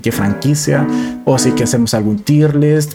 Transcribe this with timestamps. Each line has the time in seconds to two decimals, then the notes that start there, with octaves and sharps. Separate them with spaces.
0.11 E3 G3 A#3 C#4
0.72 D3 F#3 B3 D#4
1.35 D3 F#3 B3 D#4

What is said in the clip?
qué franquicia, o si que hacemos algún tier list.